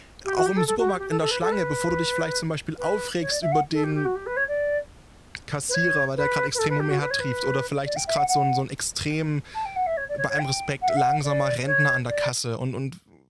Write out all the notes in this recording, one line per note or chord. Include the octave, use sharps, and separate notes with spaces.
G4
F#4
G4
A4
A4
F#4
G4
G4
A4
A4
B4
A4
B4
B4
C#5
D5
E5
F#5
A4
G4
G4
F#4
G4
B4
C#5
D5
B4
C#5
B4
B4
A4
B4
G4
F#4
B4
C#5
B4
D5
G5
E5
F#5
F#5
A5
G5
F#5
E5
C#5
D5
C#5
C#5
G5
F#5
E5
F#5
D5
C#5
D5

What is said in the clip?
Auch im Supermarkt in der Schlange, bevor du dich vielleicht zum Beispiel aufregst über den Kassierer, weil der gerade extrem mir hertrieft. Oder vielleicht ist gerade so ein, so ein extrem, bei allem Respekt, langsamer Rentner an der Kasse und, und